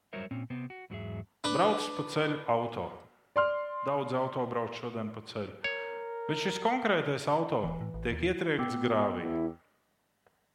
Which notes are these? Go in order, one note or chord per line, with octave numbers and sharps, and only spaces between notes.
F#3 G3 A#4 C5 C#5 E5
A#2 C4 C#4
C3 B3 C4
F#4
E2 G#2 F#3 G3 G#4 E5
D4 B4
D5 C6 F6
A#4 C#5
D#1 E3
A2
A1
D#2
B3 G5 D6 E6
E2 E4